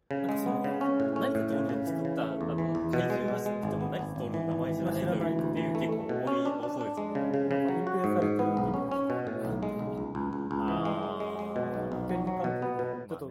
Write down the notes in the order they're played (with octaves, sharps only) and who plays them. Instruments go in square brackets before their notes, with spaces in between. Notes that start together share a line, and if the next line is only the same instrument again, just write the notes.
[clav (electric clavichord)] C#3
G#3
B3
C#3
C#4
A2
C#4
A2
C#3
C#3
E3
C#3
A3
E2
E3
E2
B2
G#3
B2
G#3
G#1
B3
G#1
G#1
E3
G#1
E3
G#1
D2
E3
D2
E3
A3
A3
B2
C#4
D4
D4
D4
G#3
C#3
C#3
C#3
F#3
F#4
G#2
G#2
B3
B1
C#4
C#4
B2
A2
B1
G#3
B1
C#2
C#2
C#2
C#2
E3
G#3
G#3
G#3
G#3
B2
B1
B1
F#3
F#3
B2
B3
B2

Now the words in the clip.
なんかその辺も、成田徹の作った、あの、怪獣は知ってても、成田徹の名前知らないとっていう結構多い、多そうですよね、なんかね。なんか隠蔽されてる気味だし最近は特にあー。権利関係でちょっと。